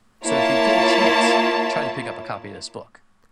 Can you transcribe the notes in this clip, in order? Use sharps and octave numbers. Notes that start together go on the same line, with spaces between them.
A#3 E4 F4 C#5 A5